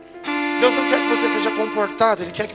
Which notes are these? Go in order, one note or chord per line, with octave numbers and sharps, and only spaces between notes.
D4 F4